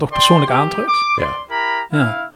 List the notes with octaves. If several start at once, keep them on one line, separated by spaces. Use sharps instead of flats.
D5 G5 C6
G4
D6
D5 C6
E4 G4 A#4 A#5 B5
E4 F5